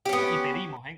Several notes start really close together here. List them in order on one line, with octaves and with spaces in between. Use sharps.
G4 C#4 B3